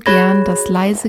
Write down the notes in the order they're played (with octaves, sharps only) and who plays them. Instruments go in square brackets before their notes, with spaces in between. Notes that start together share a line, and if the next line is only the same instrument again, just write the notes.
[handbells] F#4 G#4 C#5 B5 G#6 A#6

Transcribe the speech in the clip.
gern das leise